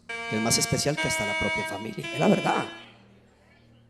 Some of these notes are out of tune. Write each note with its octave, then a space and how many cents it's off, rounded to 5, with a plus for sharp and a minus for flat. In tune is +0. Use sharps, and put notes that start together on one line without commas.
A#3 -15
D#4 +45
E4 +35